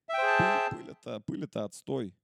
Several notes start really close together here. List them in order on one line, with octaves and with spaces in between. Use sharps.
E5 G5 C5 G#4 A5